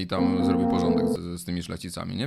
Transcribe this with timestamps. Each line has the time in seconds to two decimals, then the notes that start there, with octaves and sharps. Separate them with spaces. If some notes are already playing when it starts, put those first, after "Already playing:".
0.17 A#3 C4
0.39 A#3 C4
0.62 A#3 C4
0.85 A3 B3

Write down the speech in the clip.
I tam zrobił porządek z, z tymi szlachcicami, nie?